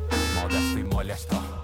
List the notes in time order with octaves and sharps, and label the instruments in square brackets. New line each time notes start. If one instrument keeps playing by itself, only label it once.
[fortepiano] F2 G#2 A#3 [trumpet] A4
[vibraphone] C4 [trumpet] A#4